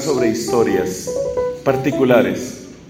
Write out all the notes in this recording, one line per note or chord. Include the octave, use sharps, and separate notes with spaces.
F#4
E4
G4
F#4
G4
A#4
B4
C#5
B4
B4
G4
E4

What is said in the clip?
sobre historias particulares.